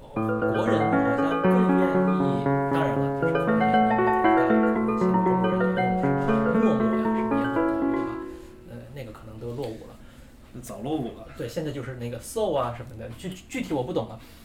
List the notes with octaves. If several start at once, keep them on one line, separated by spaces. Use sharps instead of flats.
A2 A4
B4
A2 B4
A4 C#5
A2 B4 E5
C#5 F#5
C#4 B4 E5
B4 E5
C#4 A4 C#5
A4 C#5
F#3 A4 C#5
A4
C#4 A4
F#4
F#3 F#4
A4
C#3
C#3
C#3
C#3
E3 B4
A4 C#5
A3 B4 E5
C#5 F#5
A3 C#5 F#5
E5 A5
F#4
E5 A5
E4 C#5 F#5
B4 E5
A3 B4 E5
B4
A3 F#4
A4
F#3 F#4
E4
F#3 F#4
A4 C#5
F#3
B4 E5
F#3 C#5 F#5
C#3
A3 A4 C#5
B4
A3
A4
A3 F#4
F#4
A3 E4
F#4
C#4 A4
C#5
E4 B4
C#4 F#4
F#4